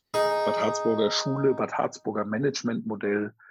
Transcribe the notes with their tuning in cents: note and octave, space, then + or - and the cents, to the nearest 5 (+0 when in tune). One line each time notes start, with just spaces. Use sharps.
D#4 +0 G#4 +0